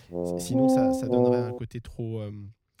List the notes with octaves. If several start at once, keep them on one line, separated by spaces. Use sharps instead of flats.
F2
C4
B2